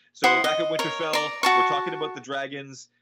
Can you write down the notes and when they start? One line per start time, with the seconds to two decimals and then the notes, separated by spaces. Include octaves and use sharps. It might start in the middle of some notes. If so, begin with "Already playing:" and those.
0.24 E4 C5 F#5 D#6
0.44 D#5
0.79 A#4 C#5
1.13 D5 A#5
1.43 F#4 A5 C#6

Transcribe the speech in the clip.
So we're back at Winterfell. We're talking about the dragons.